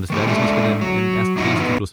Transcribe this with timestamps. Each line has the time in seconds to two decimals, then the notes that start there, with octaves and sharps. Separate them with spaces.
0.10 D#3 A3 G4
0.27 G#3 A3 D4 E5
0.81 F#3
1.36 G2 F3 D#4 E4 F#4
1.56 D#3 B3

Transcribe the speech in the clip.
das werde ich nicht mit dem, im ersten Trainingszyklus